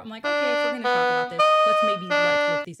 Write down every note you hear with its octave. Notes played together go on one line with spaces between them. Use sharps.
D4
B3
D#5
D4